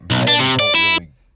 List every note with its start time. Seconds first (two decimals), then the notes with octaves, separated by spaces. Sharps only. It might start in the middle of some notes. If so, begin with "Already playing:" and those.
0.11 B1
0.28 D4
0.40 C3
0.60 D5
0.75 E4